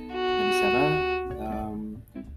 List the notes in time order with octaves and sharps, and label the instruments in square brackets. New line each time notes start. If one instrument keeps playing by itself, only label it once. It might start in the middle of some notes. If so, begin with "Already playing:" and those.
[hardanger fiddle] F#4